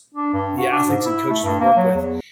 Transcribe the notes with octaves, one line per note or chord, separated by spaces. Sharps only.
D4
G2
F#4
D4
G#2
E4
A3
G2
A#3
F#3
E2